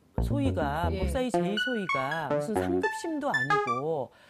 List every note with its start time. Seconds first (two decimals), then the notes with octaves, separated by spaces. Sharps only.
0.18 A#1
0.30 A#2
0.45 F#2
0.62 D2
0.83 E2
1.02 C#2
1.34 F3
1.57 F#6
1.89 C#6
2.11 G#6
2.30 D3
2.56 F#2
2.83 A5
3.34 A6
3.50 G#4
3.67 D6